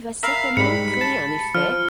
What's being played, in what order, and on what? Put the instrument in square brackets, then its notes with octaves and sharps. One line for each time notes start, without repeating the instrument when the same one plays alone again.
[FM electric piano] A#4 E5 B5 [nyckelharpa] F5
[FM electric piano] G#2 G3 [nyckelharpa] B5 [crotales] C#7
[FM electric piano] A5
[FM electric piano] F3 [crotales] F6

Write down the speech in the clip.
va certainement créer un effet